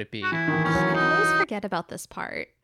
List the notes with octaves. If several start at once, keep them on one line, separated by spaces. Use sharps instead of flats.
F#4
E3 E4
D#3
E3
E3 C#4
F#3
D#4